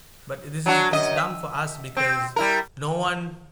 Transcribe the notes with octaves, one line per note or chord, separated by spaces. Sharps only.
F#3 D4 F#4
F#2 D#5
E5
C4
G3 E4 A#4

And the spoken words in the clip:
But this is it's done for us because no one,